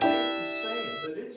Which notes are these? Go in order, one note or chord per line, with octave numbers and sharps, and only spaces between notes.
D4 E4 G4 E5